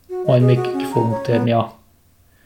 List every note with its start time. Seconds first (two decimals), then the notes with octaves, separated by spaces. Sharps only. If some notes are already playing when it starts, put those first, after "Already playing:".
0.10 F#4
0.26 D#5
0.40 G#4
0.56 F#4
0.73 C#4
0.92 A#5
1.11 C#5
1.30 B3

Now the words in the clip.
majd még ki fogunk térni a